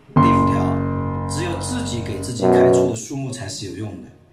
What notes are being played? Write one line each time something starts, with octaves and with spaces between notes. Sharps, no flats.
F#1 C6
F#2 B2